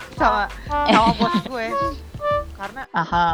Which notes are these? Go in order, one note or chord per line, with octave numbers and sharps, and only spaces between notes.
B3
D4
F4
C#5
D5